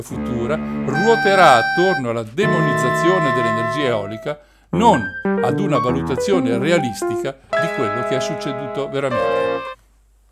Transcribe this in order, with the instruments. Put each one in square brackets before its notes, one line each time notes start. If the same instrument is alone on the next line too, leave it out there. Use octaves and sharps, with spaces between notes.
[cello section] D2
[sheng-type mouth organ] G5
[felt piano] D#3 F#3 A3 [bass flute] E5 [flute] C6 [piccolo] A6
[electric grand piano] F2
G6
G3
A#4
D3
C#6
E2
B4
C4
G3
G5
F4
[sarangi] G#3 [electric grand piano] E5 E6 G#6
[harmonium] A#2 F3 C#4 [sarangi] C5 [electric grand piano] D5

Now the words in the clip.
futura ruoterà attorno alla demonizzazione dell'energia eolica non ad una valutazione realistica di quello che è succeduto veramente.